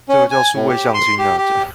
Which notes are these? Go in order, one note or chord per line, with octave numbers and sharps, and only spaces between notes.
C#4
G#5
A2
G4
C6
G4
G4